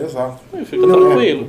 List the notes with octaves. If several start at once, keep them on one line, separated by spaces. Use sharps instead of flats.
F#4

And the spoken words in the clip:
Exato. Aí fica Não, é, o, tranquilo.